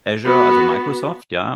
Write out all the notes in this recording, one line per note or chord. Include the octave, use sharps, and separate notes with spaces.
B3 F#4